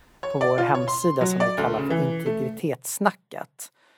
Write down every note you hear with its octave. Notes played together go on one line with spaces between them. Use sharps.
C#5
D5
F4
C#5
C6
F#3
D5
D2
C#3
E3
A3